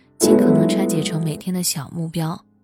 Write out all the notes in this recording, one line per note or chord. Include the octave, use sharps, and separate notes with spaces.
F#3 G#3 A3 B3 E4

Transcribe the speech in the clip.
尽可能拆解成每天的小目标，